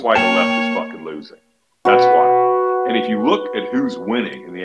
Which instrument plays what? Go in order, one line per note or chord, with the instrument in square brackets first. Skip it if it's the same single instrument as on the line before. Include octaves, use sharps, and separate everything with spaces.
[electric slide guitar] A#3 A#4 A5 [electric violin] C#5 [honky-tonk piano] G5
[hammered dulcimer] F#4 B4